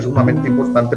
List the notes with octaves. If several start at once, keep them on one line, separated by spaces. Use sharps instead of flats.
B2
D#3
C4
B3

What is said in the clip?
es sumamente importante